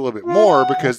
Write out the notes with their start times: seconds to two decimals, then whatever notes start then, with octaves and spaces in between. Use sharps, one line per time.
0.25 F4
0.46 F#5
0.78 D#3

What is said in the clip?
little bit more because